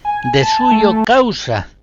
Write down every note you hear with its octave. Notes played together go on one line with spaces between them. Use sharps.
G#5
A5
A3